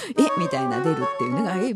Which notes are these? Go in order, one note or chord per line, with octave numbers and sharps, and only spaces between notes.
D#4
C#5
C5
G4
F#4
A4
C#5
C#6
C#4
F#4